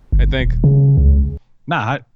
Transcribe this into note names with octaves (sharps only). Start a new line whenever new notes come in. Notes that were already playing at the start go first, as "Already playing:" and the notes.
G1
D#1
C#3
C#2